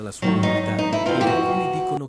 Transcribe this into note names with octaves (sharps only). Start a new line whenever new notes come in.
G#2 D#3 F#3
D#4
D#4
E4
F2 C3 E3 F4
G4
F#4